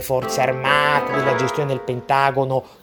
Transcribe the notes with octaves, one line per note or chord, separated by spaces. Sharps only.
A3 C4 G4
D4 C5 D5
B3 E5
E4 G#4 B4 C#5
F4 G#4 A#4 B4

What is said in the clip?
forze armate, della gestione del Pentagono